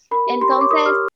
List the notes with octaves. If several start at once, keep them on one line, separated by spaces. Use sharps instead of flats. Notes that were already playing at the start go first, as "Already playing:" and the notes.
A#4 B5
G4
G4 C6
C#6
C#5 D6
A#4 D#6
G4 F6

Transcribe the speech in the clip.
entonces,